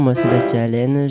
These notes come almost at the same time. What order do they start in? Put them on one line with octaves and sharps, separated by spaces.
F3 E4 G#3 G3 C#3